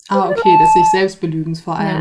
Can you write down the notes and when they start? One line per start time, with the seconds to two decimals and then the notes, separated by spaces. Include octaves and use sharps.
0.14 C5
0.21 G4
0.29 D5
0.36 A#4
0.44 A5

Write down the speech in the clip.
Ah, okay, des sich selbst Belügens vor allem, Ja.